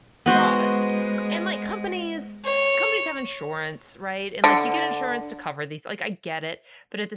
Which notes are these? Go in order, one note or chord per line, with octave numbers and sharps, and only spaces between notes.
G#3 B3 F#4 C5
C#5
D3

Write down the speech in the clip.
fraud. And like companies companies have insurance, right? And like you get insurance to cover these like I get it, but at the